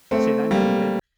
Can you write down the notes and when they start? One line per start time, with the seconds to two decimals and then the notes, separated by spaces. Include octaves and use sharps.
0.11 A3 C4
0.51 G3 A#3